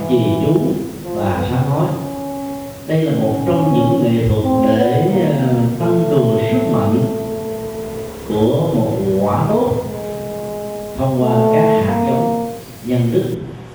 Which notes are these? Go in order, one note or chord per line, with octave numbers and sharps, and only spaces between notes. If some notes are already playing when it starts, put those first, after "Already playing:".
Already playing: E3
F3
B3
C#4
C#4
C4
B3
A#3
A3
G#3
A3
A#3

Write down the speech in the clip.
trì chú và sám hối. Đây là một trong những nghệ thuật để tăng cường sức mạnh của một quả tốt thông qua các hạt giống nhân đức